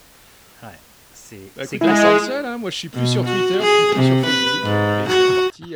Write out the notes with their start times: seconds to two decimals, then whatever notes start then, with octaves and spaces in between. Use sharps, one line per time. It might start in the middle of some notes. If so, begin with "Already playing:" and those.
1.81 G#3 E4
2.94 B2
3.26 F#4
3.62 G#4
3.95 C3
4.26 B4
4.63 G#2
5.08 F#4